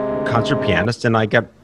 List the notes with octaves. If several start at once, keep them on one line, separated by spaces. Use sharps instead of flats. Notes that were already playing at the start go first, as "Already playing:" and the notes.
Already playing: C3 G#3
D2
D2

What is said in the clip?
concert pianist and i got